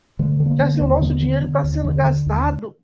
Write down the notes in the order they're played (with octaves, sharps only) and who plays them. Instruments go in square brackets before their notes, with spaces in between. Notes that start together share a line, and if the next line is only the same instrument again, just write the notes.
[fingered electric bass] D3 A3
D3
A#3
D3
A#3
D#2
D3 B3
D3
D3
D#2
D3
D3
D#2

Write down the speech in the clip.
que assim, o nosso dinheiro está sendo gastado